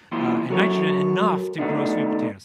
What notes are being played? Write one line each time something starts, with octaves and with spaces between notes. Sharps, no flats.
A#2 E3 B3 F4 C6
F#3 F#4 A4 A#4 C#5
D3 D#3 A3 B3 D4 D#4